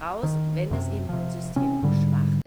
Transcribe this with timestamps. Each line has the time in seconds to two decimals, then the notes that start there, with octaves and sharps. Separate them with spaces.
0.23 D#3
0.71 F#2 C3
1.09 C3 F3
1.56 C3 C4 C#4
1.83 G#2 D3 G3